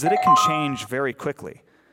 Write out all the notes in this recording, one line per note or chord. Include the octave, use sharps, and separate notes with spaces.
F#5
F#5
C6
D#6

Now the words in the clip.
that it can change very quickly.